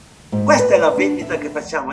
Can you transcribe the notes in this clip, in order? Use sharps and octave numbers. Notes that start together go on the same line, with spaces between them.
G#2
B4
D4
E5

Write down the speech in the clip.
Questa è la vendita che facciamo.